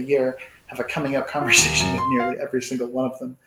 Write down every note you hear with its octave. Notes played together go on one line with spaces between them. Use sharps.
F4
D#1
F#2
C6
F5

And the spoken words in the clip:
year have a coming out conversation with nearly every single one of them.